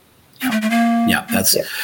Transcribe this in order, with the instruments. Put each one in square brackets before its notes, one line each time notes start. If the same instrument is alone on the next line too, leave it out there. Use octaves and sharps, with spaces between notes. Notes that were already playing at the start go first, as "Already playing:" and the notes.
[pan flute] C4
A3
A3
A#3
A#3